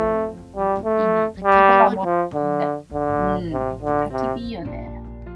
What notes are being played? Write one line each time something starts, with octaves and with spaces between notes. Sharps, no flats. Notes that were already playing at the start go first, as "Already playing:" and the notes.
Already playing: A3
G3
A3
G3
F3
D3
D3
C3
D3
C3